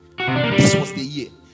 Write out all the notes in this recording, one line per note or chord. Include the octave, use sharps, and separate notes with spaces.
F#4
C3
D4
A#3
G3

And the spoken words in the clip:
This was the year.